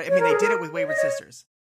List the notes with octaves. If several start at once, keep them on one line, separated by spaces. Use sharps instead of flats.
C#5
A#4
G#4
A#4
C#5
D#5
C#5